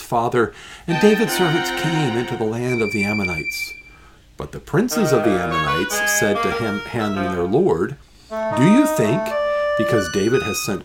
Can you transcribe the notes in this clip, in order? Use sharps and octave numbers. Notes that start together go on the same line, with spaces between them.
B3 D#4 D#5 G5 A5
C4 F4 F#5 G5 A#5
D7
D#3
A#2
C#5
B4
G#3
A#3
A#4
E5
F3
A3
D#4
A3
D5
F#6
D#6